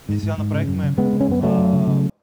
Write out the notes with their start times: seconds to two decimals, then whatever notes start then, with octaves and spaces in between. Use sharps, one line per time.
0.09 G#2
0.23 G#2
0.38 G#2
0.53 C#3
0.68 F#2
0.83 C#3
0.98 C#3 G#3 B3
1.13 C#3
1.20 C#4
1.28 F#2 B3
1.43 C#3 F#3 A3
1.58 F#2
1.73 C#3
1.87 C#3